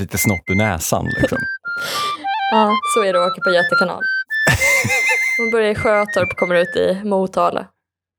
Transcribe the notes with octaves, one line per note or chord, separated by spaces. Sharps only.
C7
C7
A6
G6
F6
D6
G5
A5
G5
A#5
C6
D6
E6
F6
A6
F6
G6
A6
C7
C7
C7
C7
A#6
D7
C7
A#6
A6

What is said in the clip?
lite snopp ur näsan liksom. ja, så är det att åka på Göta kanal. Man börjar i Sjötorp och kommer ut i Motala.